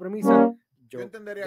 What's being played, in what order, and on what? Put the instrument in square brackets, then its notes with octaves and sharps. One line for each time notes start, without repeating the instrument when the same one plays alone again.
[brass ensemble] G3 A#3 C#4